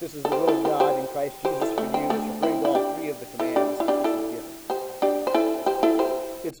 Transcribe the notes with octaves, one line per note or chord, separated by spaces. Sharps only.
A4
G4 C5
E4 A4
G4 C5
G4 C5
G4 C5
E4 A4
A3
C4
A3 D4
C4 E4
E4
D4 G4
E4 A4
D4 G4
E4
D4 G4
E4 A4
G4 C5
D4 G4
C5
E4 A4
G4 C5
E4 A4
G4 C5